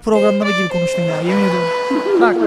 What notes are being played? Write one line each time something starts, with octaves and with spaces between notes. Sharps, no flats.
C5
D5
C5
B4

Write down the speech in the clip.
programlama gibi konuştun ya yemin ediyorum. bak